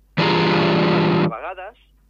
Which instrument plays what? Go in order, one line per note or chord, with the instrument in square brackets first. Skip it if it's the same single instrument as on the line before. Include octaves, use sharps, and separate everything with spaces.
[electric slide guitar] E3 G3 D4 F4 G#4 A#5